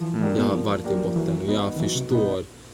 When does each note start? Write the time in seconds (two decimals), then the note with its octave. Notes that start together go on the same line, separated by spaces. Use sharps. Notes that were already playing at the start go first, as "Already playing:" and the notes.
Already playing: E3 F3
0.21 A#3 D4 G4
0.52 F3
0.84 A#3 D4 G4
0.92 F#3
1.04 F3
1.16 E3 F#3
1.48 B3 D#4
1.76 D#3
1.80 E3 F#3
1.95 C3
2.11 B2 B3 D#4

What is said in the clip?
Mm. Jag har varit i botten och jag förstår